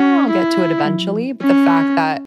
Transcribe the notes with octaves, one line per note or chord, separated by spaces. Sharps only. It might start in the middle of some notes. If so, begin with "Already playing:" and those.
Already playing: C#4
E4
C#4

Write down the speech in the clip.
eh, I'll get to it eventually. Mm-hmm. But the fact that